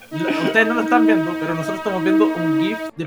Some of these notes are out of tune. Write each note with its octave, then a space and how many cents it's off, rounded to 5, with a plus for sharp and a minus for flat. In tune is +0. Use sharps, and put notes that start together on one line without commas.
D#4 +35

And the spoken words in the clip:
lo- ustedes no lo están viendo, pero nosotros estamos viendo un GIF de